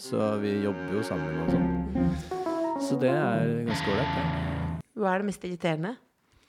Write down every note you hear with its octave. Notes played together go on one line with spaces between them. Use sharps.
C3
F#2
C#2 F3 C4
D#2 F3 C4
F#4
E4
A#5
C#4
B3
F4
G3
D#3
E2 C#3 D#4 A5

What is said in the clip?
så vi jobber jo sammen og sånn. Så det er ganske ålreit, det. Hva er det mest irriterende?